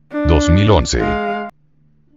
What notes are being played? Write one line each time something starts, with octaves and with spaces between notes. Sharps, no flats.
D4
G#3 F5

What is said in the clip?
2011.